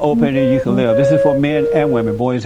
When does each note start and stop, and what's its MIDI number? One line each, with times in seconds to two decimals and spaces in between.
0.12 0.26 58
0.34 0.61 72
0.66 0.82 55
0.87 1.35 73
1.49 2.14 70